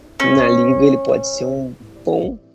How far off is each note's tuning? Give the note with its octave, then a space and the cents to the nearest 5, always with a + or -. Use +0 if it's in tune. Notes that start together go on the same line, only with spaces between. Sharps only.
C#4 -25